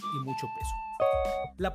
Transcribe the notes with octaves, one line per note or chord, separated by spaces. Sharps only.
D6
A5
C#5 D#5 F#5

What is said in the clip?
y mucho peso. La